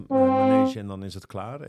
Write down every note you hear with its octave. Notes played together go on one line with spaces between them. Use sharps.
C4